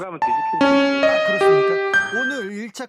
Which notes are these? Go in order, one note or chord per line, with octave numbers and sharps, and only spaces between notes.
A5
C#4
D#5
G4
G6